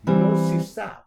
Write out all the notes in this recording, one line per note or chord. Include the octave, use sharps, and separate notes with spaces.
E3 G3 C4